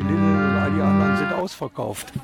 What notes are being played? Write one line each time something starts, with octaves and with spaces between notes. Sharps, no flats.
G2
G3
F4
G2
G2
G3
F4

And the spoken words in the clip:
Lidl und all die anderen sind ausverkauft.